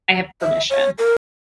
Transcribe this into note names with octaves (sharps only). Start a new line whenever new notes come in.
E5
C#5
A#4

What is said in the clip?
I have permission.